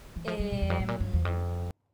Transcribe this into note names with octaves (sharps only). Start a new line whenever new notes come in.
E3
F3
G3
A#2
E2
F2
A2
A#2
G2
E2
F2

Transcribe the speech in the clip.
em,